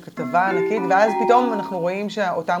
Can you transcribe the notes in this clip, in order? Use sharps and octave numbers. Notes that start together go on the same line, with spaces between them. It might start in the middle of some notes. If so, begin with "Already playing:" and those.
B3
E4 G4
C#4 B5
G5
F#4 A#5
C#4 A#5
A#5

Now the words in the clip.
כתבה ענקית, ואז פתאום אנחנו רואים שאותם